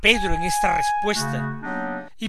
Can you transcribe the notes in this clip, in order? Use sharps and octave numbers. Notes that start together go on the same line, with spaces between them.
G#5
C#3 A3 F#4
F#3 A#3 B3 D4 D#4 G4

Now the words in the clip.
Pedro en esta respuesta y